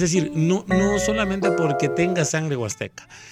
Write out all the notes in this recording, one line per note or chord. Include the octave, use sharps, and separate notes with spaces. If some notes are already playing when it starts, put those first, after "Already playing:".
D4
B1 G#3 C#5 F#5 A#6 B6
F4 G#4 B4 D5 E5 F5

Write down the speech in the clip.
decir, no, no solamente porque tengas sangre huasteca,